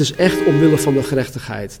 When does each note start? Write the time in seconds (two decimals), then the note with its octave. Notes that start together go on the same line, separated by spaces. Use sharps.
0.20 D#4 G4 G#4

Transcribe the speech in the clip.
is echt omwille van de gerechtigheid.